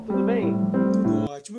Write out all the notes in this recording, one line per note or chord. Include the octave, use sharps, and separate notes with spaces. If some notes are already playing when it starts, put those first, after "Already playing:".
Already playing: A3
G3 C4
A2 G3
F3
G3 C4
A3
A2 D4